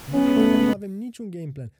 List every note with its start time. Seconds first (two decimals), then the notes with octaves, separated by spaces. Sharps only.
0.13 B3 C#4
0.36 A3